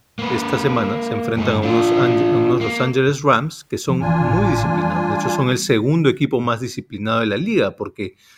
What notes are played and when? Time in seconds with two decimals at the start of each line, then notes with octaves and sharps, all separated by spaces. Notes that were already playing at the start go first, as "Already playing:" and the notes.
0.19 A#3 B4
1.37 G2 A3
1.63 D4 F4
2.61 A#3
3.89 F3
4.01 F#1 B2 E3 D4 F4 G#5
4.28 G#1 A2
4.63 E3 G3 A3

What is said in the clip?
esta semana se enfrentan a unos, a unos Los Angeles Rams que son muy disciplinados. De hecho, son el segundo equipo más disciplinado de la liga porque